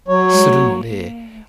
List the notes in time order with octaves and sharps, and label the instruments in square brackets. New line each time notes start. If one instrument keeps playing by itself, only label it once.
[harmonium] F#3 C#5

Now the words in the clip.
するのへでー。